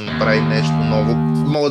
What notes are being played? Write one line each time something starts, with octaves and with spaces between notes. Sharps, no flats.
D#2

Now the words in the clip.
направи нещо ново. Мога